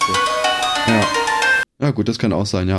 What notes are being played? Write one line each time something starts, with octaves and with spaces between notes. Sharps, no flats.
C#6
B4
D#5
F#4
D#6
D4
D#4
C6
A#4
A5
C5